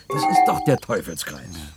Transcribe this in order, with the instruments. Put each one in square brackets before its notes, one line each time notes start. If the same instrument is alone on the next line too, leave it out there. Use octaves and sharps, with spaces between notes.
[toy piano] G4
D#4
G5
E4
F#5